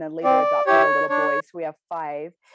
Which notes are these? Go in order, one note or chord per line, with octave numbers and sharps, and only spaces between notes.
C4 D5
E4 G4 C#5
D4 C#5